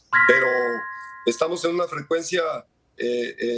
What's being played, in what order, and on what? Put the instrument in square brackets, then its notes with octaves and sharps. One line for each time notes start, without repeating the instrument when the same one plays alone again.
[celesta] C6 F6 G#6 A#6 B6